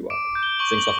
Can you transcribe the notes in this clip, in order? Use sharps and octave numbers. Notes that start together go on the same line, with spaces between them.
D6 D7
G6
G7
C#6 F#7
F#7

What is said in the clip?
wali. Sing soft